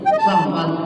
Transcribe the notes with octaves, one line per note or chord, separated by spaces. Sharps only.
G5
D#5
A5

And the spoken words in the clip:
上班